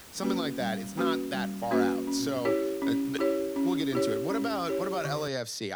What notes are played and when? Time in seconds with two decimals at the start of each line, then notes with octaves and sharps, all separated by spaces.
0.22 A#3 C#4 F#4 B4
0.60 G3
0.97 A#3 C#4 F#4 B4
1.33 G3
1.71 A#3 C#4 F#4 B4
2.07 C#4
2.45 E4 G4 C#5
2.82 C#4
3.19 E4 G4 C#5
3.56 C#4
3.93 E4 G4 C#5
4.30 C#4
4.68 E4 G4 C#5
5.05 D3